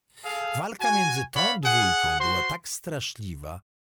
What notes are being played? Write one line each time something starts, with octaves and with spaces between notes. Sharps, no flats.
G#4 A4 F5
F#4 G#5
C#5 D5 F5 F#5 B5
G#4 F#5
F#4 C5 C6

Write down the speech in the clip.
Walka między tą dwójką była tak straszliwa,